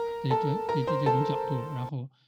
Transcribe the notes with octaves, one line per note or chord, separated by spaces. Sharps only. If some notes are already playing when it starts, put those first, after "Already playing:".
Already playing: A#4 A#5
A4 A5
A#4 A#5
C5 C6
A4 A5